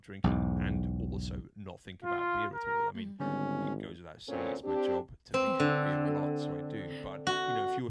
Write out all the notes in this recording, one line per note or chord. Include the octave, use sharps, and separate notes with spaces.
B1 E2 G#2
F4
A#4
G#1 D3 G3 B3 C#4
D2 A#2 C4 C#4 A4 C#5
C4 D4 G4
C4
D3
F#4